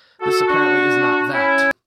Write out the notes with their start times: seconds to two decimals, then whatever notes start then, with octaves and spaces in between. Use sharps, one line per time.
0.20 F#4 A4
0.47 D4 F#4
1.32 C#4 E4